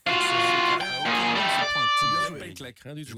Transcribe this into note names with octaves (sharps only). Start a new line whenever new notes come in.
F4 F#4
G5
A#2 G#4
G3 A3
D5